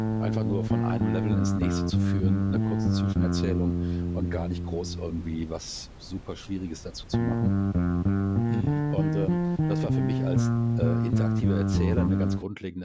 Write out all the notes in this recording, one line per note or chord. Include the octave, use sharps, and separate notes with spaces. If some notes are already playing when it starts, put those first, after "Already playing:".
Already playing: A2
A#2
A2
G2
F2
G2
G2
A2
G2
F2
A#2
G2
F2
G2
A#2
C3
D3
D#3
F3
D#3
C3
A#2
A#2
A2
G2
F2
F2
G2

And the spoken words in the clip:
einfach nur von einem Level ins nächste zu führen mit einer kurzen Zwischenerzählung und gar nicht groß irgendwie was super Schwieriges dazu zu machen. Mhm. Und ähm, das war für mich als äh, interaktiver Erzähler eine ganz grundlegende